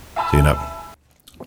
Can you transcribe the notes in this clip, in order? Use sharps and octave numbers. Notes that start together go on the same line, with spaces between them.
E5 G#5 A5 B5 E6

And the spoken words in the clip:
siinä